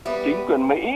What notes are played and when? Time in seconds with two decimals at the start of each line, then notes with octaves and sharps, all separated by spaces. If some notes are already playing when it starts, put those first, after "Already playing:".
0.05 G3 B3 B4 E5 B5 D6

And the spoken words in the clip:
chính quyền Mỹ